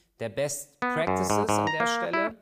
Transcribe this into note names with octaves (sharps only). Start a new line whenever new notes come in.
B3
F#2
G#2
G#2
A#5
A#3
E4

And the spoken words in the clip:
der Best Practices an der Stelle.